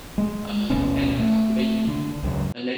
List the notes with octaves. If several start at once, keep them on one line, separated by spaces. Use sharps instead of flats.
G#3
D1 A1 B2 C#4
A3
D3
C#2 F#2